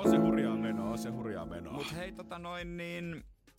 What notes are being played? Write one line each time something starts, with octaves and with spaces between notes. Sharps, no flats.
E3 A3 C#4 F4